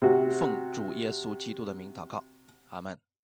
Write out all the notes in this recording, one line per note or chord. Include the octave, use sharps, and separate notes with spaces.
C3 F#4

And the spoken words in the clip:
奉主耶稣基督的名祷告，阿门。